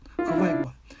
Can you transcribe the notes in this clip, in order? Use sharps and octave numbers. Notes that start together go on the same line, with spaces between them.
F4
E4
D4
E4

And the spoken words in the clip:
和外观